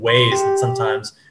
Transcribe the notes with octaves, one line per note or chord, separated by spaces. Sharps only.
C6
G4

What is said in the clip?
ways and sometimes